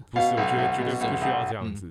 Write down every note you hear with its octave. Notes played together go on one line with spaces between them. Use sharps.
B2 F5
B1
B1
B2
B1
B1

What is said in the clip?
不是，我觉得绝对不需要这样子。